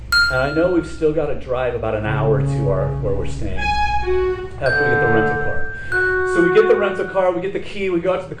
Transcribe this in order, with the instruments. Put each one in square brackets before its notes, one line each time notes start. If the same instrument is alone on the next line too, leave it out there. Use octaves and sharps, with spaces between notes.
[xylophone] F6
[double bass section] C#3
[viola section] G#5
F#4
[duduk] D3 [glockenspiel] G6
[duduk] F#4 [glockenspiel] F#6